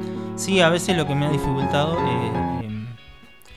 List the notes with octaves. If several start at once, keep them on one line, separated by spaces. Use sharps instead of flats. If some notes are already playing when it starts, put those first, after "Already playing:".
Already playing: A2 F#3
A2
F#3
F#2 F#5
G#5
C#3 F3 B5
A5
F#2 G#5
B5
C#3 F3 A5
F2 G#5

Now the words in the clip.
Sí, a veces lo que me ha dificultado es em,